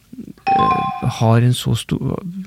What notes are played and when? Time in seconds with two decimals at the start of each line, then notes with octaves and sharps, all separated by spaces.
0.47 G5
0.59 C6
0.71 F#5